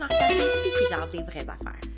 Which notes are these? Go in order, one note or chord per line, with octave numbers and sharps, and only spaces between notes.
E5
F5
F#4
B4